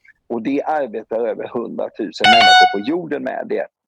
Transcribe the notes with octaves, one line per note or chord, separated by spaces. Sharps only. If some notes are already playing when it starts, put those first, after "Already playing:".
F#5
F5
F#5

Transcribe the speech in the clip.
Och det arbetar över 100 000 människor på jorden med det,